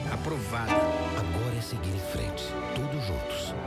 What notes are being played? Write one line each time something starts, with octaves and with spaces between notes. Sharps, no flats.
B3 D4 D#4 D5 A5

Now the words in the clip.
Aprovada. Agora é seguir em frente, todos juntos.